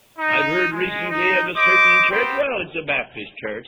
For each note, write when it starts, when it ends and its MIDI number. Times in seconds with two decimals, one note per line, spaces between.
0.18 0.67 63
0.74 1.07 56
1.10 1.45 63
1.56 2.06 72
1.56 2.06 75
1.56 2.06 86
2.10 2.38 59
2.10 2.38 60
2.10 2.38 67
2.10 2.38 72
2.10 2.38 79